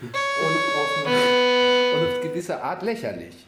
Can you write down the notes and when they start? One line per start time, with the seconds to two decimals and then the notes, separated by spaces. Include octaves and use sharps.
0.14 C#5
1.07 B3